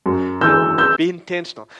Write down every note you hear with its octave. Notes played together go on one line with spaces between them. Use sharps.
F#2
E3 E6 G6
E6 G6